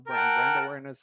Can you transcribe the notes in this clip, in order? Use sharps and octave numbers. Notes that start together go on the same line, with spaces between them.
A#4 F#5 G5 A5